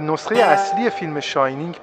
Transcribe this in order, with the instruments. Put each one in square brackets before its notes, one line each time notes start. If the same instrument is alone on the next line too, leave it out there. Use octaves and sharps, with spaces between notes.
[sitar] G3